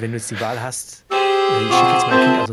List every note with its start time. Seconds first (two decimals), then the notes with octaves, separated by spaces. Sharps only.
1.11 G4 G#4 C5 E6
1.70 B2 C4 F4 F#5 C#6 D6
2.11 C4 F4 A#4 E5 A5 C6 G6